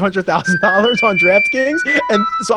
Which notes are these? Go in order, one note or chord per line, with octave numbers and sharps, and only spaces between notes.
G6
G#6
F#7
D7
D7
D7
A#6
F#6
B6
B5
E6
E6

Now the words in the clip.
hundred thousand dollars on DraftKings, and so